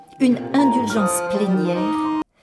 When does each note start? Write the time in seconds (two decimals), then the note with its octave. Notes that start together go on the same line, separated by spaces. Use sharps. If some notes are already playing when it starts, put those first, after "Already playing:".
Already playing: G5
0.19 D3
0.29 C3
0.39 A#2
0.49 C3
0.58 A#2 A#5
0.69 A2
0.78 G2
0.87 A2 F6
0.97 F3 D#6
1.27 F3
1.36 G3
1.46 G3
1.55 D#3
1.65 F3
1.74 D#4 D6
1.85 D#6
1.95 D6
2.05 C6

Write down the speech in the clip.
une indulgence plénière,